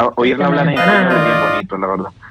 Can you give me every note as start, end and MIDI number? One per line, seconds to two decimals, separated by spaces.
0.76 1.00 71
0.76 1.00 75
0.76 1.00 77
1.10 1.58 62
1.10 1.58 65
1.10 1.58 74
1.10 1.58 75